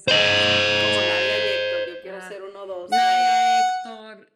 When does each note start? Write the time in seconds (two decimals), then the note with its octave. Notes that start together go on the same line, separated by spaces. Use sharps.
0.08 C5 D#5
2.93 F#5